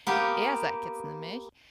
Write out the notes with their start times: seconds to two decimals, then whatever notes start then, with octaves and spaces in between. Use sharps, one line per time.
0.07 A#3 B3 G4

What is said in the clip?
Er sagt jetzt nämlich,